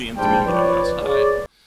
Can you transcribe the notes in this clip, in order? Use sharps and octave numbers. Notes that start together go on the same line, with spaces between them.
A#1 G#2 G3 C5 G5 A5
F3 B4 C#5 D5
G#4 B4 C#5 D5